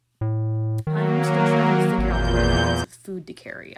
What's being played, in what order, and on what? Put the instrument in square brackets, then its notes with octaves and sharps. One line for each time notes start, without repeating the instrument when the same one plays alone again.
[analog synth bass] A2
[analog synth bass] D#3 [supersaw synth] F#3 A#3
[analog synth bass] G#1 [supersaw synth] E2 A#2 G6